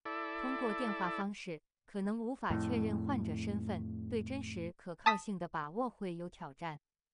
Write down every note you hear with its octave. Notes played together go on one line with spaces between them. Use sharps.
E4 A4 D5
F2 A2
A5 D#6 B6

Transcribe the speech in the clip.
通过电话方式可能无法确认患者身份，对真实可靠性的把握会有挑战。